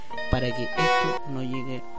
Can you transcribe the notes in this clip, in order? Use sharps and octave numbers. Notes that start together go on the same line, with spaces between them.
D#5
F#4 B4